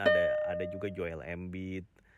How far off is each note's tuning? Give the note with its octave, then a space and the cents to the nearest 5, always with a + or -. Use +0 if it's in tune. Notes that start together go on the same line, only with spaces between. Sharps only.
D#5 -40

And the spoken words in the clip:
ada ada juga Joel Embiid